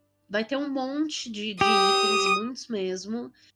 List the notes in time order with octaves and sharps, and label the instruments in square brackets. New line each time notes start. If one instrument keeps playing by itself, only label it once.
[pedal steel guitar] G4 [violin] D#6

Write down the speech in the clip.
vai ter um monte de, de itens, muitos mesmo.